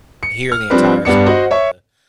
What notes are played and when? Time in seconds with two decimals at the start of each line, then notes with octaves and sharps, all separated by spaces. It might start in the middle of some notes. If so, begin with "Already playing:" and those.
0.23 C#7
0.52 F6
0.70 F3 G3 C4 D4 B4
1.05 G2 G3 B3 D4 C#7
1.26 F#4 C5 D#5 F#5
1.51 C#5 E5 C#6